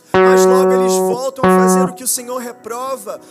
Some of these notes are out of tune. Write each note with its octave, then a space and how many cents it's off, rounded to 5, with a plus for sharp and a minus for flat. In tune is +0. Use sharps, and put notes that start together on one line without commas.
F#3 +15
F#3 +0